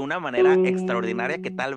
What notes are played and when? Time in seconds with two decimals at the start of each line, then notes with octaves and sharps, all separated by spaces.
0.37 F#3